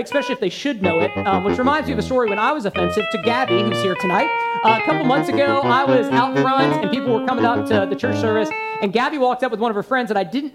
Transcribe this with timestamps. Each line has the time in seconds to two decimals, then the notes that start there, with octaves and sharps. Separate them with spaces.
0.12 B4
0.84 G2 A4
1.00 G#2
1.08 G#4
1.16 G2
1.32 F#2
1.48 F2
1.64 F2
1.80 E2
2.28 A4
2.76 F2 D#5
3.00 E5
3.23 A2 D#5
3.48 A#2 D5
3.72 D5
3.96 B4
4.19 A#4
4.68 B2 A4
4.79 G#4
4.92 D#3 G4
5.04 D#3 F4
5.15 D#3
5.32 A2
5.47 A2
5.63 B2 F4
5.87 C3 C#4
6.11 C3 C4
6.35 C#3
6.59 D3 E4
6.71 D#4
6.83 D4
6.95 C#4
7.07 C3 C4
7.31 C#4
7.39 A2
7.55 G#2
7.71 G#2
8.03 G#2 D4
8.27 D#4
8.51 A4